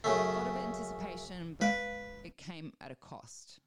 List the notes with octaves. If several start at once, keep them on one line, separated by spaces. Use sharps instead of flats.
F#2 C#3 A3
G#3 B4 F5